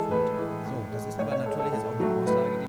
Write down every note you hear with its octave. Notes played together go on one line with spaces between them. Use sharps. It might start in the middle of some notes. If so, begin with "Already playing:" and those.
Already playing: E3 G#3 G#4 A4
A2 B4
E3 G#3
A2
G#3
A2 C#5
C#5
G#3 A4
A4
A2 A4
F#3 A3
A2 B4